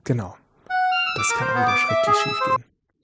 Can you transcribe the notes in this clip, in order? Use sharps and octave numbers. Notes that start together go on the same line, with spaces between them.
F#5
F6
E6
D6
A#4
C5
B3
D6
E5
G#4
E6
C5